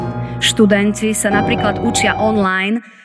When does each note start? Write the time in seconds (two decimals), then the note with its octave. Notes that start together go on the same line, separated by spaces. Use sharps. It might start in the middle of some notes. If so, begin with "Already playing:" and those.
Already playing: B1 A#2 F3 G#5
1.31 A1 G2 D#3 F#3 G5
1.58 F#5
1.85 G#5
1.95 G5
2.04 F#5
2.15 G5